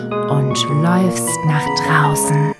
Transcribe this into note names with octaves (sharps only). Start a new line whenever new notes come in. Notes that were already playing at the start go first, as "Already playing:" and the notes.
Already playing: B2 G#3 A#3 F#6
G#3 D#6
B2
A#2 C#6
A#2
A#2
A#3
E3 B5
B3
A#5
C#3 B5
C#3
G#3 A#5
C#3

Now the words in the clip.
und läufst nach draußen.